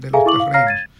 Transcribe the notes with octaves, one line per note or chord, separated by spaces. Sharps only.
G#4 A4 E5 F5 G#5 A#5
E4 C#6 D6 F#7
F5
C#5 F5 A#5 F6 A#6 C7
G#6 A6 D#7